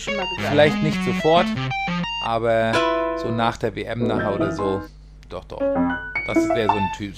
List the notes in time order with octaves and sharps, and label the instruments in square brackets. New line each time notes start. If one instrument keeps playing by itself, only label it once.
[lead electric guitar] C#5
A#5
G#2
G#3
F#3
E5
A3
C3
G5
F3
A#5
[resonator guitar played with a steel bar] E4 F4 B4 E5
[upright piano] A3 B3 D#4 F#4 B4
A1 D#5 E6 G6 A6
D#2 E3 E5 D#6 F6
D#4 B4 G#5 C6
[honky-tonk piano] C#4
F2
F#6
C#7
E4
E5
A5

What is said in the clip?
schon mal gesagt. Vielleicht ne? nicht sofort, aber so nach der WM nachher Nee. oder so, doch, doch. Das wäre so ein Typ,